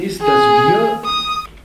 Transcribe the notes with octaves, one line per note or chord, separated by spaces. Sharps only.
G#4
D#6